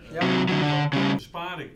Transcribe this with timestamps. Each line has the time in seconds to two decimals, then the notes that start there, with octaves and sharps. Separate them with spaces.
0.22 C3 F#3
0.49 D3 F#3
0.61 D3
0.93 C#3 G3